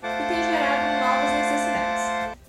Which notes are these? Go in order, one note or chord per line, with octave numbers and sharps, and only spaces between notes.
A3 F4 C5 F#5 A5 D6